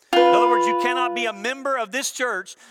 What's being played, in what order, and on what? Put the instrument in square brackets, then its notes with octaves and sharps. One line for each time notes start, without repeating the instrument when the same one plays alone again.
[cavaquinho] F4 B4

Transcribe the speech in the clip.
In other words, you cannot be a member of this church